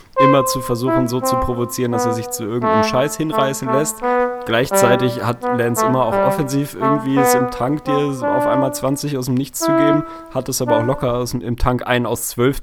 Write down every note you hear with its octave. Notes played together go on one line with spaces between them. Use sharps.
C5
E4
C4
B3
A3
A3
A3
B3
G3
B3
A3
G3
A3
B3
C4
D4
E4
D4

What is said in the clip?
immer zu versuchen, so zu provozieren, dass er sich zu irgendeinem Scheiß hinreißen lässt. Gleichzeitig hat Lance immer auch offensiv irgendwie es im Tank, dir auf einmal 20 aus dem Nichts zu geben, hat es aber auch locker aus, im Tank ein aus 12